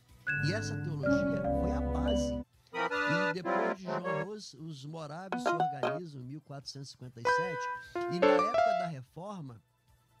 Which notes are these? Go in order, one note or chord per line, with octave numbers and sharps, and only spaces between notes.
G#1 D3 F#6 G#6 E7
F1 G3 C#4 D5 F6
C#2 B3 D5 F5
D5 F#7
E3 F3 C4 A#4 B5 D#6
D4 B4 A5 D#6 F6
F#3 G3 C4 E4 F4
F#3 G#3 A3 C4
G3 A#3 C#5
B3
F4 D#5 F5
F#5
C#3 A#3 D#5
B4 B5 G6
F4
D4 A4 C5 C#5
D6
E5 F5